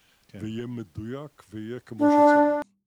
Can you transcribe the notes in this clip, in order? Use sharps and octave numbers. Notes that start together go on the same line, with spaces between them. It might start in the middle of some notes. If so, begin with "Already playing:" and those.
D4